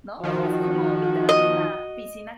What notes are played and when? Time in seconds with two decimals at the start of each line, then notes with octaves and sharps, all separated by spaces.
0.24 D#3 F3 F#4
1.29 D#5